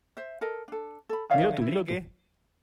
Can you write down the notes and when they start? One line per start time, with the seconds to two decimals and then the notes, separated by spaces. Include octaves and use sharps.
0.17 C5 E5
0.41 A4 A#4 D#5
0.68 D4 A4
1.09 A4 B5
1.31 C#5 D5 E5 F5
1.61 E4